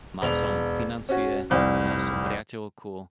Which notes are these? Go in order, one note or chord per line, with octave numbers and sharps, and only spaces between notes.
E1 F7
C#4 F#4
F1 C2